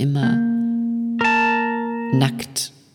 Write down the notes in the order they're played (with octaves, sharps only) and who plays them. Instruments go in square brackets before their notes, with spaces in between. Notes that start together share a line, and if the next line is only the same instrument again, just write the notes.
[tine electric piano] A#3
[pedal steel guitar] A#4 A5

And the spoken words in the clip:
immer nackt